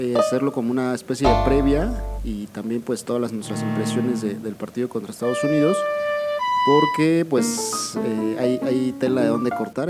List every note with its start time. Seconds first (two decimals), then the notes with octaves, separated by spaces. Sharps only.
0.15 D5 D#5
1.25 G1 A3 D4 F4
3.43 A#2 D#3 A3
5.23 D5
6.40 B5
7.38 A#3
7.58 A4
7.73 D#6
7.96 A3
8.17 E4
8.43 D#5
8.62 C#4
9.06 G2
9.20 D3
9.34 D6
9.51 F5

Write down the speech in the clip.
hacerlo como una especie de previa y también pues todas las, nuestras impresiones del partido contra Estados Unidos porque pues hay, hay tela de dónde cortar,